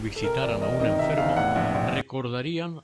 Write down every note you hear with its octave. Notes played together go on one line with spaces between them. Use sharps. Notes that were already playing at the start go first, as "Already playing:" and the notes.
A4
C3 A#4
E2 D5
E2 D#5
D#3 D#5
C3 E5
E2 F5
A2 F#5
A#1
A#1